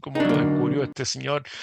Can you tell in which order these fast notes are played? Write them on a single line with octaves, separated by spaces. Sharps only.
D#4 D4 F#3 A#3 D3